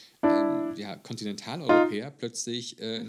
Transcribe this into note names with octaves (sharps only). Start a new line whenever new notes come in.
D4 E4
D#4 F4